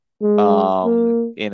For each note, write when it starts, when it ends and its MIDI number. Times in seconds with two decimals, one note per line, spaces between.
0.22 0.66 56
0.85 1.28 58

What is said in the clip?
um, in